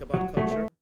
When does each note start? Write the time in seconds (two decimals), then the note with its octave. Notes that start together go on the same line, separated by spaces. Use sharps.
0.14 F#3
0.37 F#3 A3
0.51 A3